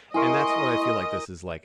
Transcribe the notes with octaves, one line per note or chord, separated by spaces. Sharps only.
E4 A#4 D#5 G#5 C6 C#6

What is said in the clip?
and that's what I feel like this is like.